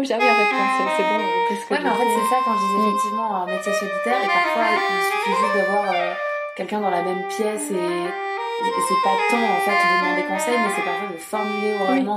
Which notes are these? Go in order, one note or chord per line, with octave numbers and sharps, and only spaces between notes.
G#4
C4
D#4
A#4
A#4
C5
D#5
D5
D#5
D5
G4
F4
D#4
F4
G4
G#4
A#4
C5
D5
D5
G5
F5
D#5
D5
G4
G4
G#4
D4
D#4
F4
G4
A#4
A#4
C5
C5
A#4
G#4
G4
F4
D4
D4
D#4
F4
G4
G#4
G4
G4